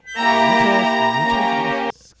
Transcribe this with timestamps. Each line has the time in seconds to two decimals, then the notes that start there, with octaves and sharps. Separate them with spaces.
0.17 A#3 E4 G4 A#5
0.71 A#5
1.24 A#3 C#4 G4